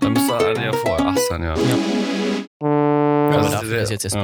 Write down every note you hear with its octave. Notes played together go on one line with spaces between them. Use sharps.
C#4
C#4
B5
A4
C2
A#4
E5
C#4
B4
G3 G#3 B3 C#4 E4 G#4
D3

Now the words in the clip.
Da müsste ein Jahr vorher, 18, ja. Ja. Ja, Aber das ist dafür, sehr- dass ich jetzt erst ja.